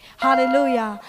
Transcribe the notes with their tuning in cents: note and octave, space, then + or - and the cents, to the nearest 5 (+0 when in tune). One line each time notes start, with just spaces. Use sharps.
F5 -15 B5 -35